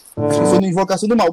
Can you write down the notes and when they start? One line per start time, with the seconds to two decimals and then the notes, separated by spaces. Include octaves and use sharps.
0.17 A2 D3
0.35 F#3 B3 E4